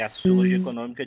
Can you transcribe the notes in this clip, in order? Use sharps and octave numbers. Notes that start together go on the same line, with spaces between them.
F#3